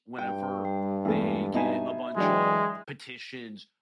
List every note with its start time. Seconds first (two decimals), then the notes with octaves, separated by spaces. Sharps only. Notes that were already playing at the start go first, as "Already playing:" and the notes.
0.19 G2 G5
0.65 G3
1.05 E2 G#3 A3
1.54 B2 D#4 E5 G#5
2.16 E3 F#3 G#3 D4 G5